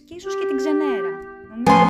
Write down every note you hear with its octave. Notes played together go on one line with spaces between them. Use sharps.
G4
F3 A3 B3 C#4 G#5 C6